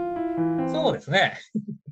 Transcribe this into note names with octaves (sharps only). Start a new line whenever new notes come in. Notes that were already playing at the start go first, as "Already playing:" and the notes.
Already playing: F4
E4
E3
C4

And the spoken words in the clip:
そうですね。